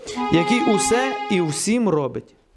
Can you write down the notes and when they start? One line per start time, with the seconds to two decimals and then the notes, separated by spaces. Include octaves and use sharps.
0.16 B3 G#4
0.51 C4